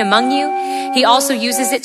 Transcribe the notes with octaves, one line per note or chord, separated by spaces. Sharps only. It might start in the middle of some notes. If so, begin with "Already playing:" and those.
Already playing: G5
F#4
C#4
C#5
F#4 G5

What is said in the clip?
among you. He also uses it